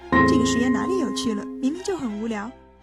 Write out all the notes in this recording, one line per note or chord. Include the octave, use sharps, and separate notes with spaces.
E2 A2 C4 G#4 C6 A#6